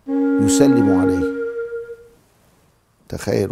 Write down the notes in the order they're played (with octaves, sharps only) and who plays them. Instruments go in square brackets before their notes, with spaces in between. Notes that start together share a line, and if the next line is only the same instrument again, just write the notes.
[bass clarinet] C#4 [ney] A#4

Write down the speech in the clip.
يسلم عليه. تخيل